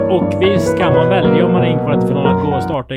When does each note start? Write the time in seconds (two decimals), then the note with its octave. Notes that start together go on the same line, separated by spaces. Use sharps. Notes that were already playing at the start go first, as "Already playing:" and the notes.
Already playing: G2 E3 A#3 C#5 D5
0.21 G2 D5
0.43 C#5
0.55 E3 A#3
0.66 B4
0.81 C#5
0.89 B2
0.94 B4
1.23 F#3 A#3
1.57 B2
1.91 F#3 A#3
2.25 F#2 A#4
2.51 F#5
2.59 E3